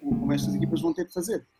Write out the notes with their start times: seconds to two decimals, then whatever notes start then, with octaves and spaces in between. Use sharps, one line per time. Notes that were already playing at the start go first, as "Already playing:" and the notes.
0.11 C#3 G#3 A#3
0.27 C#3
0.43 C#3 G3 A3
0.59 C#3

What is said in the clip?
como estas equipas vão ter de fazer.